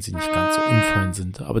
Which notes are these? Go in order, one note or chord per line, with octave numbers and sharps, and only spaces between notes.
D#4